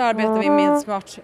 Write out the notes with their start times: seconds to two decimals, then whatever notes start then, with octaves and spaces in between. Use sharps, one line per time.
0.11 A3
0.43 D4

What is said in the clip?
arbetar vi med smart,